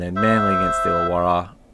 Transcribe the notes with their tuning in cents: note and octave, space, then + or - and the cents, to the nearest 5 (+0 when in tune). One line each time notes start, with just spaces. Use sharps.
C5 +0 E5 +0